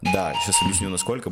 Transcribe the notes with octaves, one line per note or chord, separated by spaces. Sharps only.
G#5
A#5
A#5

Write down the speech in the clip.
Да, сейчас объясню, насколько.